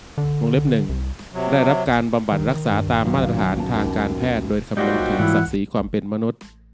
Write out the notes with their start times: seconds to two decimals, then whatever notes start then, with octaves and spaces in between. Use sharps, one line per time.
0.18 D3
0.89 C2
1.33 C3 F#3
2.31 D#3
2.70 G2
3.05 B1
3.22 F5
3.36 C#4
3.60 A5
3.75 D#2
4.77 A#2 F#3 G3 D#4 F#4 C5
5.19 G#2 E3 E4 F#5